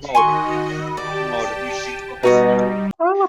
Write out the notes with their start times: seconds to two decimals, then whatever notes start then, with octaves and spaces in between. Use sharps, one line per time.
0.15 D#3 F#4 D#5 G#5 C6 C#6
0.97 G4 D5 G5 A5
2.23 B2 G3 D#4 F#4 D#5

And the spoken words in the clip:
Mauro. Mauro. Fala,